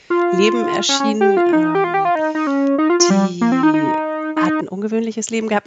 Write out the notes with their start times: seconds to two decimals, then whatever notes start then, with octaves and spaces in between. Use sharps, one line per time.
0.10 F4
0.89 C#4
1.00 C#4
1.21 G4
1.37 F4
1.53 D#4
1.75 G4
1.84 F4
1.94 G4
2.05 F4
2.15 D#4
2.35 D#4
2.47 C#4
2.78 D#4
2.90 F4
3.00 F4
3.10 G3
3.41 A#3
3.52 C4
3.63 D#4
3.74 D#4
4.36 D#4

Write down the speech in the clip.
Leben erschienen. Ähm, die hat ein ungewöhnliches Leben gehabt.